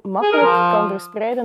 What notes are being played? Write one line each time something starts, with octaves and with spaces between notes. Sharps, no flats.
G#4
A#4
F3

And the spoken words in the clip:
makkelijk kan verspreiden